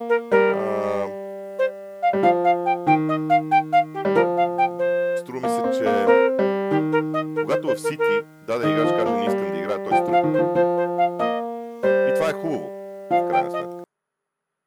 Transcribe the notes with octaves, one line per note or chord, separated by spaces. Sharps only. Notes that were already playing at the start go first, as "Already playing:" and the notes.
Already playing: A#3
A#4
G3 A#4
C5
F5
G3
F3 F5
F5
G5
D#3 G5
D#5
F5
G5
F5
G4
G3
F3 A#4
F5
G5
C5
A#3
C4
A#3
C4 A#4
G3
D#3 G4
A#4
D#5
A#4
C5
C5
A#4
A#4
D#3 D#5
F3
A#3
G3
F3 G5
F3 F5
D#3
C5
F3
F3 C5
C5
F5
A#3 D#5
G3 C5
F3 F5
G5
D#5